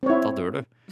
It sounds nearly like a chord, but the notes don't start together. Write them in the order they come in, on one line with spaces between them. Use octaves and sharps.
C4 C#5 E4